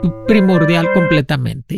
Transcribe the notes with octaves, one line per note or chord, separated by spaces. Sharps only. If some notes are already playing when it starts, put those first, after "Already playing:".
Already playing: A2
G3 C5
C5
D5
G3
C5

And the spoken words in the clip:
primordial completamente.